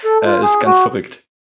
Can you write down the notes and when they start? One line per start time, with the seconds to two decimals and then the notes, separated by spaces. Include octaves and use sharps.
0.05 A4
0.25 F4
0.43 G#4
0.66 F#4